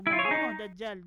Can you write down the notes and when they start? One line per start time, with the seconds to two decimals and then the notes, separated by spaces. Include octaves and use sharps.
0.07 E4
0.13 F4
0.19 C#5
0.25 G#4
0.31 D#4